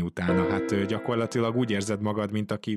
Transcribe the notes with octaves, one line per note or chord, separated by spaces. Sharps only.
C4 E4 A#4